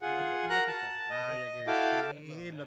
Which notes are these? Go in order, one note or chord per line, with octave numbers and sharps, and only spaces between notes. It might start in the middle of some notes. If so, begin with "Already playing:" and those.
F4 G#4 F#5
F#4 A#4 A#5 F#6
A5
D#5
E4 F#4 A4 F5 G5 D6